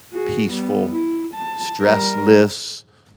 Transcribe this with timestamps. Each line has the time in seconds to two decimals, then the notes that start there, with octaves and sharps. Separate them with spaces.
0.13 F#4 G#4
0.52 G3 B3
0.93 E4
1.35 A5
1.81 G3 A#4